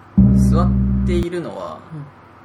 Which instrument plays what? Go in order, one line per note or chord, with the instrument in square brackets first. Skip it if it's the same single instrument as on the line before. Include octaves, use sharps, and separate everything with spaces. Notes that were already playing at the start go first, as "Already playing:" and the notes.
[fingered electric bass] C2 B2 G3